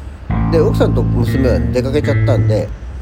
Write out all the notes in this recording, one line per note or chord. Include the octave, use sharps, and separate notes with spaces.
A1
A#2
A2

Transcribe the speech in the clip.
で奥さんと娘は出かけちゃったんで